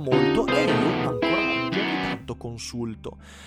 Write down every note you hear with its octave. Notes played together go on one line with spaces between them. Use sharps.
D3 C#4 D#4 F4 G4
C2 C4 G#4 B4 C5 F5 D#6
C2 B2 D#3 F3 A3
C4 E4
F#2 B3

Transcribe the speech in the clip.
molto e io ancora oggi ogni tanto consulto.